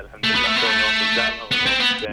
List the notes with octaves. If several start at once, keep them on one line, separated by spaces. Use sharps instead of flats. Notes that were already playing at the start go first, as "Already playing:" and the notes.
A3
B3
A3
B3
A3
B3
C4
B3